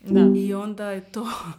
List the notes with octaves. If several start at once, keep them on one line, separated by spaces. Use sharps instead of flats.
G3 B3 G4